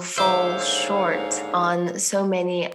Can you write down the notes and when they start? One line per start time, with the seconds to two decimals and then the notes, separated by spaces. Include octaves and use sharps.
0.18 D#2 G#2 D3 C5 C#5 E5 F5 D6